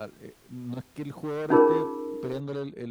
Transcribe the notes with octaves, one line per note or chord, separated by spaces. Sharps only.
C#4 D#4 F4 G#4 A#4